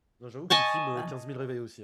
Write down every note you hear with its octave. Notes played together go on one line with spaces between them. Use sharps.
D#5 G#5 A5 C#6